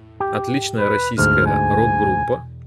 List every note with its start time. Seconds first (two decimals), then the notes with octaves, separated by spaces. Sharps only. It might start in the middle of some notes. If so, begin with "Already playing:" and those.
0.20 G4
0.79 B4
1.18 D2 G#2 F6
1.47 G#5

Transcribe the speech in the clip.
отличная российская рок-группа,